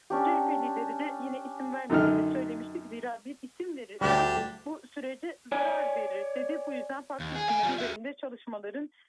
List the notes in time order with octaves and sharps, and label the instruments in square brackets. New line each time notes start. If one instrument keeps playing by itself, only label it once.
[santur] C#4 D4 G4
[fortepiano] F#2 D3 D#3 D#4 F6
[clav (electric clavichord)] D2 G3 [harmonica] D4 G4
[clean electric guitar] C#5 D5 G#5
[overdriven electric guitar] D#2
G#4
F5 G#5
G3 F4
F#4 E5